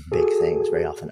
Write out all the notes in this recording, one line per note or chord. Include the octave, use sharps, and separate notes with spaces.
F#4 G#4 A4